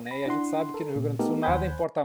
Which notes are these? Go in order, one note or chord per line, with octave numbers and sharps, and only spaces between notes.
B5 A#6
D4 E4 F#5 C6
A4 A#4
A#2
A3 B3 D#4 G4 A4 A#4
D#2 C5 F#5 G#5 B5 G6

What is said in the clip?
né? E a gente sabe que no Rio Grande do Sul nada importa